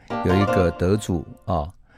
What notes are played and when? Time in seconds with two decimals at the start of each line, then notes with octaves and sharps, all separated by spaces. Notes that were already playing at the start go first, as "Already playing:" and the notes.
0.10 A#3 D4 G4
0.29 D3 F4 A#4
0.41 D5
0.47 A#3 D4 C5 F5